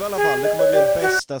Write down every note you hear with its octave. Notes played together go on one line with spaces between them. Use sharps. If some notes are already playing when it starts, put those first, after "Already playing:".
G#4
D#5
C#5
G4 D5
F#4